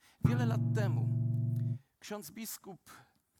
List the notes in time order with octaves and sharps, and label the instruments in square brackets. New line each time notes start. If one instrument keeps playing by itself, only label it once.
[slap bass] A#2 C#3 E3